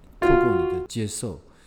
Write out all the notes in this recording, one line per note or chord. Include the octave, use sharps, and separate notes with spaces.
F4 F#4